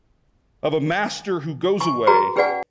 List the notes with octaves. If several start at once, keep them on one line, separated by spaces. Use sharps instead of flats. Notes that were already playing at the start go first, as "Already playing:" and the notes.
G#5 C#6
F#4 G#4 B4 A#5
C#4 G#4 B4 D5 F#5 G#5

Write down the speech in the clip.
of a master who goes away